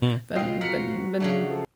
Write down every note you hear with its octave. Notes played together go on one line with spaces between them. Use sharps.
B2 C4 F4 D#5 G5 C7
F#4 A#4 F#5 B6 C#7
C#3 F#3 A3 D4
F3 A4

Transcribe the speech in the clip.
Mhm. Wenn, wenn, wenn,